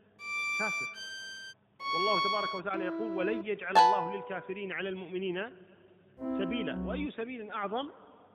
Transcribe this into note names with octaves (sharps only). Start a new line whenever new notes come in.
D6
G6
C#6
E4
B4 F#5 G#5 A5
C4 E4
C2 F#3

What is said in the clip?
كافر. والله تبارك وتعالى يقول ولن يجعل الله للكافرين على المؤمنين سبيلا. وأي سبيل أعظم